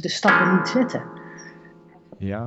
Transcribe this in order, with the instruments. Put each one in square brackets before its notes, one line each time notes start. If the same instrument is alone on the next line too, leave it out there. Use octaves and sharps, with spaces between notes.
[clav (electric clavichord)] E3 F3 G#3 A#3 B3 C#4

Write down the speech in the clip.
de stappen niet zetten. Ja.